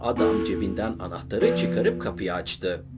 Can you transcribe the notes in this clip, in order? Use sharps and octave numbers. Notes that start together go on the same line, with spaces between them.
B3 E4 A4
F3 B3 F4 B4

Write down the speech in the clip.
adam cebinden anahtarı çıkarıp kapıyı açtı.